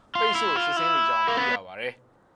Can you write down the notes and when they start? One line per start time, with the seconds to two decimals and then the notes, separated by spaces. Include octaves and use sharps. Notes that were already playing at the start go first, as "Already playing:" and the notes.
0.15 F4
0.35 E4
0.56 F4
0.77 E4
1.28 A#3
1.37 B3